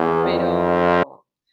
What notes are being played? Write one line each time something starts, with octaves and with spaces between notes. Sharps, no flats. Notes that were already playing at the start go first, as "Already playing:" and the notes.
Already playing: E2
F2